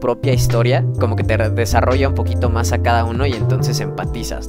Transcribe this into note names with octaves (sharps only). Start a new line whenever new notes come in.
B2
G2
F2
G2
B2
C3
D3